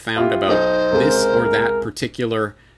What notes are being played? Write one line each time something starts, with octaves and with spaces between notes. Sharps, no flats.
E4 F4 G4
B1 D#4 C5
C#2 C3 G#3 A#4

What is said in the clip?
found about this or that particular